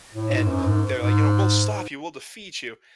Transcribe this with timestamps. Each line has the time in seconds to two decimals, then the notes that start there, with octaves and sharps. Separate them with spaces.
0.15 A2
0.30 G#2
0.47 F#2
0.64 G#2
1.01 G#2